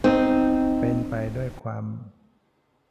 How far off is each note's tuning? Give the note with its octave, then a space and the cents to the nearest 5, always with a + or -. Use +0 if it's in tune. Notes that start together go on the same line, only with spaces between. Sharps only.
C4 -5 D#4 +0